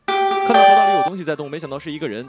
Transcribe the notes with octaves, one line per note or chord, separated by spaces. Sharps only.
G4
G4
D5 G5
D5